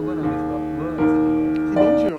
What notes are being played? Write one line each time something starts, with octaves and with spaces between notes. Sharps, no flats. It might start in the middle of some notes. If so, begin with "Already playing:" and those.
Already playing: D#2 D#3 G#4
D#2 D#3
D#2 D#3 A#4
D#2 D#3 D5